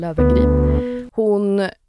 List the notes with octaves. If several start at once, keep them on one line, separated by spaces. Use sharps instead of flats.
D2 B3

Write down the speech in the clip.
Löwengrip. Hon